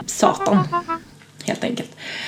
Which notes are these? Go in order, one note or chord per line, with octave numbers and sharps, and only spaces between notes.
F#4
G4
F#4
F4
E4